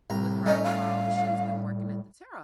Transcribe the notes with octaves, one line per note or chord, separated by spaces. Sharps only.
C2 A2 A#5
G3 A3 C#4 D#5 A#5
F5